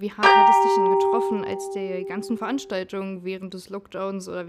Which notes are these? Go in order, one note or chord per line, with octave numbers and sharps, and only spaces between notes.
G4 A#5 G6